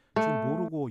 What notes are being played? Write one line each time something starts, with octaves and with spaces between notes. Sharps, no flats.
A3